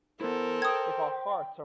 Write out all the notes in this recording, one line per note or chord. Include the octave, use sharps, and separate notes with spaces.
B3 E4 A4 A#4 C5
G5 D#6 G#6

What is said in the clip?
If our hearts are